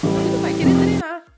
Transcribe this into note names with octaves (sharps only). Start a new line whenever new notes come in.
A1 A2 G3
F1 F2 C3